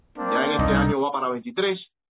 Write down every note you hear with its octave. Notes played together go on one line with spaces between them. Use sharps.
A#3 C4 D4
C2 D#4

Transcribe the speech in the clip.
ya en este año va para 23.